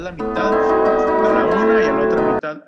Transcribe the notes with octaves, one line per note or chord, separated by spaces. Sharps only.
A2 B3
B3 D#4
G3 C4 E4
D#4 F#4
G3 B3 D#4
D#4 F#4
A2
C4 E4
A3 C4 E4
F#3
B2 B3 D#4